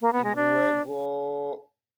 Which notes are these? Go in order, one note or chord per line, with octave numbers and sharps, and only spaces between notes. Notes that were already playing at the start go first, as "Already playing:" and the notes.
A#3
B3
G#3
D4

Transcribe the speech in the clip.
Y luego.